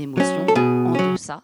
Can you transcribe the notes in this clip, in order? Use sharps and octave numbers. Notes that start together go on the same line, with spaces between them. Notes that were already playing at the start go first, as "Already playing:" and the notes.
F#3 C#4
A4
B2 G#4
F#3 C#4